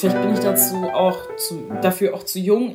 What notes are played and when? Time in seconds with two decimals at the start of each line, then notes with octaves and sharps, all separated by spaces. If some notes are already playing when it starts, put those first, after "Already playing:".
0.05 B2 G3 B3 D5
0.16 B4
0.31 A4
0.36 B4
0.47 E5
0.61 G5
0.74 A5
0.83 E5
0.88 G5
0.98 E5
1.08 B4
1.19 B4
1.29 A4
1.70 A2 G3 B3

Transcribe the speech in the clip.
Vielleicht bin ich dazu auch zu, dafür auch zu jung.